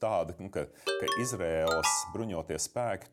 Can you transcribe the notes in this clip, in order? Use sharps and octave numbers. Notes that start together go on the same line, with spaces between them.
G4 A#4 C#5 G6
C#6 A6
D#6 F6
G#5 A5 B5 D6 B6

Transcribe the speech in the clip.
tāda, nu, ka, ka Izraēlas bruņotie spēki